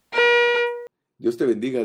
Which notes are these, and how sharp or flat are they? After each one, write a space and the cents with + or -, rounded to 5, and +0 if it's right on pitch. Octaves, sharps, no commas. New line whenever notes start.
A#4 +45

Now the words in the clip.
Dios te bendiga.